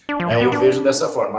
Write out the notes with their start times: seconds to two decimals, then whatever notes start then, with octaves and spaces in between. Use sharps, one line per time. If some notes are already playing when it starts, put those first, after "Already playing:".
0.09 D4
0.20 F3
0.31 A#2
0.41 B3
0.52 D4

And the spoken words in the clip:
Né? Eu vejo dessa forma.